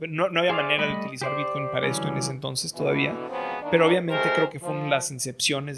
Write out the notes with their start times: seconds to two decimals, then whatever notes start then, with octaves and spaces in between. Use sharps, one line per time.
0.49 G#4 C5 D5 E5 F5
0.78 G3 A3 D#5 B5
1.22 G4 C5 D5
1.83 D3 E3 F#3 G3 C#4
2.75 B2 D3 E3
3.29 C#3 F3 F#3 G#3 B3 C4
3.60 D#3 A#3 D4
4.09 D#3 A3 G4 G#4 A#4 C5
4.62 F3